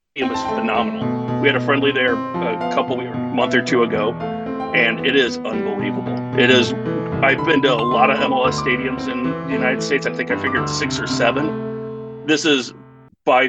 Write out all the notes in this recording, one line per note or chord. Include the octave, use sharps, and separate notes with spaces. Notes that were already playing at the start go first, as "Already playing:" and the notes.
C4 G5
A5
A3 G5
A3
B2
B2
B2
C4
C4
F3
B3 F5
B2
B2
B3 E5
E3
E2
A3 F5
C4
G5
E3
B3
B3
G3
B2
B2
B2
A3
E3
C2
D3 B5
D3
C6
A3
B3 B5
D2
D6
B3
C4
E3
A3
E3
B3
G2
D6
D2 E6
C3
F6
C3
A3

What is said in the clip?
is phenomenal. We had a friendly there a couple or month or two ago, and it is unbelievable. It mm-hmm. I've been to a lot of MLS stadiums in the United States. I think I figured six or seven. This is by